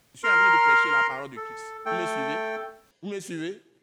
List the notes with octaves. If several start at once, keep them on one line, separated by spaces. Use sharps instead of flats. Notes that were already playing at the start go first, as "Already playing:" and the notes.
A#4 A#5 C6 F6
A4
A3 A4 G5